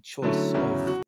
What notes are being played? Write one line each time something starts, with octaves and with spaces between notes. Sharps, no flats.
D3 F#3 A3 C#4 E4
E2 C#3 F#3 C#4 E4
F#4